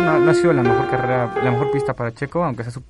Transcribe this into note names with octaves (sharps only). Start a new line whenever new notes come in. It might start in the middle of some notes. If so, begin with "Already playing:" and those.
Already playing: F4
G4
G#4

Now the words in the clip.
No, no ha sido la mejor carrera, la mejor pista para Checo, aunque sea su,